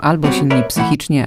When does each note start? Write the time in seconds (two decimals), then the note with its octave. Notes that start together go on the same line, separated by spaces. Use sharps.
0.24 F#2 F#3 G3 B3 C4
0.50 A#4 B4 C#5 D5 E5 A#5
0.76 E3 A3 E4 F#5 B5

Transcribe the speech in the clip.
albo silni psychicznie,